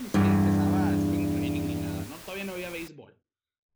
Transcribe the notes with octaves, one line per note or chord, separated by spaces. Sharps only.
E2 G2